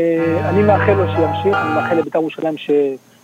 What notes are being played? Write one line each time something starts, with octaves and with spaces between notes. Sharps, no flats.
G2 D#3
B4
B4 E5 G#5
A#2 G#4 G5 D6 F6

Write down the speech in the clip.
אני מאחל לו שימשיך, אני מאחל לבית"ר ירושלים ש,